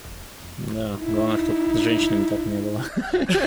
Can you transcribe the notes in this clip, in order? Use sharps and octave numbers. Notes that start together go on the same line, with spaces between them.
D#4 E4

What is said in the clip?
Да, главное, чтобы с женщинами так не было.